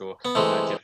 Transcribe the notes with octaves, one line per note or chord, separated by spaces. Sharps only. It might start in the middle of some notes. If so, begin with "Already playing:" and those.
B3
C3 E3 G#3 A3